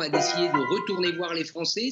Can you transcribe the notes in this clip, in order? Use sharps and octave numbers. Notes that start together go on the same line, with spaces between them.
F4 F#4 B4 D#5 F5 G5
B5 C6 F6 B6
G6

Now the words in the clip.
a décidé de retourner voir les Français.